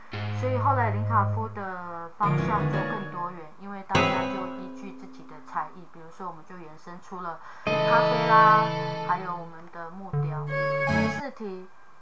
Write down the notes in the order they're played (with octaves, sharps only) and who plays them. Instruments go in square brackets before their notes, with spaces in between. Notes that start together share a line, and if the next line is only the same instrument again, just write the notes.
[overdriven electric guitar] G#2
[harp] A#1 D3 G#3 C#4 A#4 D7
E2 C#4
D#3 B3 D4
A#3 F#4 G#4 C#5 D5
[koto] C4 G#4 B4 C#5 E5
[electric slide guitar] C#3 G#3 [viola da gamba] E3 [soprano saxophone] A4 [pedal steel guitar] D#5
[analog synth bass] D3
[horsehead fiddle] C#5
[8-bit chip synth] F#2 A3 G#5